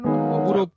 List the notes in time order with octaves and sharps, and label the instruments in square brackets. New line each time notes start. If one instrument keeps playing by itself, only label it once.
[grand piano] D#3 G#3 B3 D#4 G#4 [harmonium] F#3 A#3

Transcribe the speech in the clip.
¿no? Pues a puro,